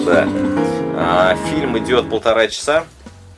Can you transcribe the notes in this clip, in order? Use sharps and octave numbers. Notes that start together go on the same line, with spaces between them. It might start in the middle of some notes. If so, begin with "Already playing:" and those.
Already playing: G2 D3 G3 B3 C4 B4
G2
C4
E3 A#3 A#4
C#3
D#2
G#3
E3
C#3
D#2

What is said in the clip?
Да. А, Фильм идет полтора часа.